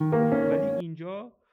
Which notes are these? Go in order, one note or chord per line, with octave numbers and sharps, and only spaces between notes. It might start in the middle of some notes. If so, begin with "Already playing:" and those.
Already playing: D#3
A#3
C#4
C#4